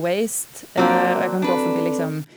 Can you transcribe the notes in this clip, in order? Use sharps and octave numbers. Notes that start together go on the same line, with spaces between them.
F#3 A#3 C4 D4
C4 D4 A4 B4